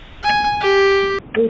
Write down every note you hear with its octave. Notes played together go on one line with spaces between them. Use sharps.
G#5
G4